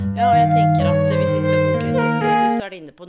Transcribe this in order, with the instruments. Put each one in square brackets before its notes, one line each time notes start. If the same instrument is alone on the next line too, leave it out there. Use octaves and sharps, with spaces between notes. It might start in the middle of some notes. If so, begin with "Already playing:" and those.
Already playing: [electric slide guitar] G2
[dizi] F5
[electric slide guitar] D#3
[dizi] F5
[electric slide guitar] G2 [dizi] C#5
[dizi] C5
[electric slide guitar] D#3
[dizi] C5
[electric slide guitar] A#3
[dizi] C5
A#4
[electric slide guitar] A#3 [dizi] G#4